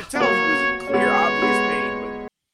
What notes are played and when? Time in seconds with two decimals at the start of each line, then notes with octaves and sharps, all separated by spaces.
0.15 B3
0.20 F#3 A#3 C#5
0.87 C#4
0.94 G#3 B3 C#5
1.42 G#3 B3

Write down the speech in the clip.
could tell he was in clear, obvious pain, but